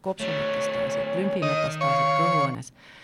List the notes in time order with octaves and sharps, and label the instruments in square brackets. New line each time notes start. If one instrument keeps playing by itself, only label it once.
[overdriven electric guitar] F#3 A3 [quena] C#5
[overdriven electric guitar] D#3 [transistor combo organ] D#5
[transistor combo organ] C#5 [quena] F5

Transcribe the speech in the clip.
kopsumetastaasid, lümfimetastaasid kõhuõõnes